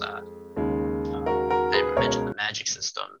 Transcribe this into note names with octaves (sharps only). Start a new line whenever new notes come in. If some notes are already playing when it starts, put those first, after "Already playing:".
Already playing: F2 G#3
D#2 C#3 G#3
F#4 A#4
F#4 A#4
G#4 B4
C#2 B2 G#3 A#4 C#5